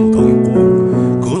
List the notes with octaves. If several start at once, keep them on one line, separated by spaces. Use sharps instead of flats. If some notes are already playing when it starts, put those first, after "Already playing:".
Already playing: A3
B2
F#3
B2